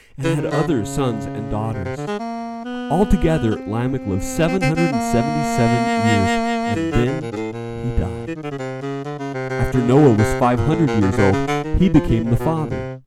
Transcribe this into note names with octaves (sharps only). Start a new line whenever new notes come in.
E3
D#3
D3
C#3
C3
C3
D3
G#3
A#3
B3
B3
C4
C4
C4
C4
A#3
E3
D3
C3
A#2
G#2
A2
A#2
E3
D#3
D3
C#3
C3
C#3
D3
C#3
C3
C3
C#3
C#3
C3
B2
A#2
A2
A#2
B2
B2
C3
C#3
D3
D#3
E3
F3
E3
C3
B2
A#2
C3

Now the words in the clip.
and had other sons and daughters. Altogether, Lamech lived 777 years, and then he died. After Noah was 500 years old, he became the father